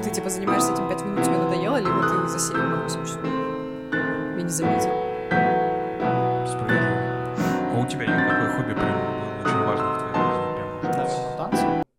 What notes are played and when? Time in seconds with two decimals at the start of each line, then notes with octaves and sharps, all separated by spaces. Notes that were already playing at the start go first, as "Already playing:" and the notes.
Already playing: A2 F#3 A3 E4
0.47 C3 E3 B3 E4 B5 D#6
1.16 C3 E3 B3 E4
1.85 C3 E3 A3 C6 E6
2.02 D#6 F#6
2.54 C3 E3 A3 E6 G6
3.24 D#3 A3 C4
3.92 D#3 A3 C4 F#6 A6
4.62 A2 F#3 B3 E4
5.31 A2 F#3 B3 E4 G6 B6
6.00 B2 F#3 B3 E4
6.69 B2 F#3 B3 E4 F#6 A6
7.38 G2 D#3 F#3 C4 D#4
8.07 G2 D#3 F#3 C4 D#4 G6
8.18 A6
8.30 E6 G6
8.76 C3 F#3 A3 D#4
9.45 C3 F#3 A3 D#4 D#6 F#6
9.79 C6 E6
10.14 D#3 F#3 B3 D#4 A5 C6
10.83 D#3 F#3 B3 D#4
11.52 G2 E3 B3 E4 G5 B5